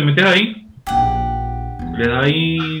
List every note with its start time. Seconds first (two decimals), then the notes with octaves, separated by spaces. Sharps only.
0.87 A#1 C#4 G4 F#5
1.79 E2 B3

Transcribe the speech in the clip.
metes ahí. Le da ahí,